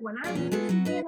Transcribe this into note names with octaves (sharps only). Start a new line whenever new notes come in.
F#3 C#4 G#4 D5
E2 A#2 C#4
G#3 A3 B3 G#4 A4
F#3 F#4
G2 B4 D#5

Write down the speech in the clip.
when I read it again.